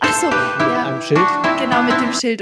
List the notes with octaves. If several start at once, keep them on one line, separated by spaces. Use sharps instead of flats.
A4 C5
G4 B4
E4 G4
D4 F#4
C4 E4
B3 D4
C4 E4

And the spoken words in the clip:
Ach so, Und mit ja. einem Schild. Genau, mit dem Schild.